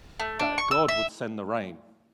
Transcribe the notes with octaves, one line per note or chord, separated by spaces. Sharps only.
A3
D4
C#6
E6
E5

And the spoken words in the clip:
that God would send the rain.